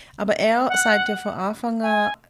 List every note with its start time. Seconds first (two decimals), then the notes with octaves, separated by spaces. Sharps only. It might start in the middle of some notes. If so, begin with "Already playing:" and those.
0.69 F#5
1.83 G#5